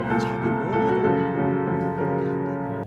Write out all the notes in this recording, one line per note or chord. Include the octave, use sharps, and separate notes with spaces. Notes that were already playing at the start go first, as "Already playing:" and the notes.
Already playing: C2 A#2 A3 A#4 C5
C2 A#2 A3 A4
C2 A#2 A3
C2 A#2 A3 A4
F#4
F#2 C#3 F3 A4
F#2 C#3 F3
F#2 C#3 F3
C#3 F3 A#4